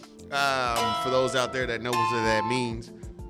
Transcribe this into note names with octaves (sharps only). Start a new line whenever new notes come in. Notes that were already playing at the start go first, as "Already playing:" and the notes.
A#4 E5 F5 B5
F4 A4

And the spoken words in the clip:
Um, for those out there that know what that means,